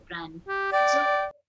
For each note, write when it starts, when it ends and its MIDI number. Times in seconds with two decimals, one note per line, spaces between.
0.49 0.70 67
0.72 1.28 74
0.72 1.25 79